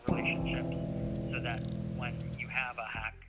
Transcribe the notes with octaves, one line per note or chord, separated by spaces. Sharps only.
E1 C#2 E3 C4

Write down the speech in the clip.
relationships, so that when you have a hack